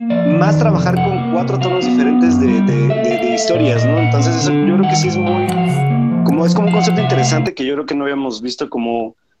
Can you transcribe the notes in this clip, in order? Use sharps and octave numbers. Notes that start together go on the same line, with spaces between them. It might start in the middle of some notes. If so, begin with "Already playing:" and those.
Already playing: A#3
F3 D5
D#3
F2
C3
C3 F#5
A#3
C3
F#3 F5
B3
B3
F#2
G3
C#3
A3 E5
A3 F5
A3 E5
A#2 D5
A#2 D#5
A#2 F#5
C4
D3
G3
D#3 F#5
G#2 G5
F#3 G5
F3 F#5
F5
C#3 F#5
A#3
F3
F3
F3
F5
F3 F#5
C3 E5
F#5
A3 F5